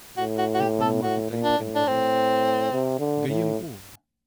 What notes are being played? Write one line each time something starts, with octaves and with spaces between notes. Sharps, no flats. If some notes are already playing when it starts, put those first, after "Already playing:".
A2 F#4
F#4
F#4
G4
A4
A2 F#4
A#2
D4
A2
D4
A2 C4
C3
D3
A2